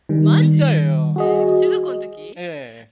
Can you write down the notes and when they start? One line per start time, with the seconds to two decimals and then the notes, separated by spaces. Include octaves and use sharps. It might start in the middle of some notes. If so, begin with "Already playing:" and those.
0.09 D#3 G3
1.16 F#4 G#4 D#5